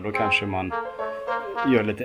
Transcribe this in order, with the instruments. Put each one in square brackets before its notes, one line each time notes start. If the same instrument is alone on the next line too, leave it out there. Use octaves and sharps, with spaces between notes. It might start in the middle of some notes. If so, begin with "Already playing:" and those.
[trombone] C4 [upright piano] G#4
[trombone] A#3 [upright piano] A4
[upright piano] C5
[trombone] A3 [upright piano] C#5
[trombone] A#3 [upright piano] C5
[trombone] A#3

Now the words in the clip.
då kanske man gör lite